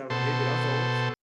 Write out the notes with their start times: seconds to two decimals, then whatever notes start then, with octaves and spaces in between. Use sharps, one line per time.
0.10 B2 A4 C5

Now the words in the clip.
reviravolta